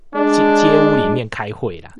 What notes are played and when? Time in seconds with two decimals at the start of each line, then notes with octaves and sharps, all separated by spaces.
0.13 G#3 D4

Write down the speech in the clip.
街街屋里面开会啦。